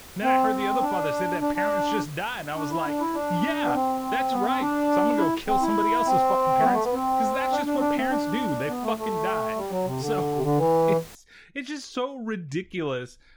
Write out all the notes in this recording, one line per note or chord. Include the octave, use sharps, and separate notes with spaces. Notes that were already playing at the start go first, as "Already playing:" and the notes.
C4
D4
D4
D4
D4
E4
D4
E4
D4
B3
C4
B3
C4
D4
E4
C4
E4
C4
A3
B3
A3
B3
C4
D4
D4
C4
D4
C4
D4
B3
A3
A3
G3
F#3
C3
D3
C3
D3
E3